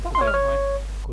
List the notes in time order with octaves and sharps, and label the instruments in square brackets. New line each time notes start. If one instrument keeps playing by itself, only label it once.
[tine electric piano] C6
C#5
F6
C#5